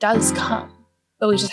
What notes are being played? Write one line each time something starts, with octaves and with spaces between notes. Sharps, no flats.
F2 D#3 G3 C4
C3